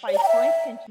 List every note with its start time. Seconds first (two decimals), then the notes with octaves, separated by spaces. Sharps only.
0.08 C#5
0.13 D5
0.18 A#5
0.23 G5
0.28 E5